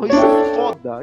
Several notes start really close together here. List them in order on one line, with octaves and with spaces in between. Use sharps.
C#5 D4 E4 G5 A4